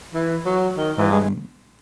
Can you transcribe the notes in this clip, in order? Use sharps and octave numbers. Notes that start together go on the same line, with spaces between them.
E3
F#3
D#3
E3
G#3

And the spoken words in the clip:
Um,